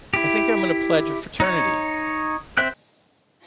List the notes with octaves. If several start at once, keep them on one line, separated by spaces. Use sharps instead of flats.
E4 G4
D#4 C#5
C4 C5 E5 G5 F#6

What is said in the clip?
I think I'm going to pledge a fraternity.